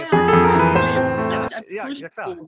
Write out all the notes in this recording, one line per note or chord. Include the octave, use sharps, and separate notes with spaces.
F2 G#4
A4
F2
A#4
E3 B4
A2 C5
C4
A3